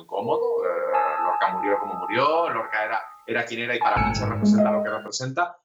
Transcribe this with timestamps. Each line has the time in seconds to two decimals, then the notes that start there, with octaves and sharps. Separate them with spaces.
0.23 A#4
0.58 C5
0.93 G#5 A5 D#6 E6
3.81 G#5
3.96 G#1 A2 G5 G#5 E6 C#7
4.16 G#2
4.42 G#3
4.58 D#5
4.87 F6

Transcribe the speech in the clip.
incómodo. Eh, Lorca murió como murió, Lorca era era quien era y para muchos representa lo que representa,